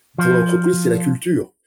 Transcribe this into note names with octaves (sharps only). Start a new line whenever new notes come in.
F3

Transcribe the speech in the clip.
pour l'entreprise, c'est la culture.